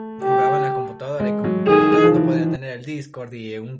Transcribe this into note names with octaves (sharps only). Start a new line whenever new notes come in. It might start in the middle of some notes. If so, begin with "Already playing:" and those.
Already playing: A3
G4
G#3
F#3
D#3 G#4
D#3
E3
F3
E3